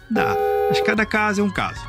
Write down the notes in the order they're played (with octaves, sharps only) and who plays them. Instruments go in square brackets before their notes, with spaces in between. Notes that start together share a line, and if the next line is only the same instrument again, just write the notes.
[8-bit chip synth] G#4 B4 G5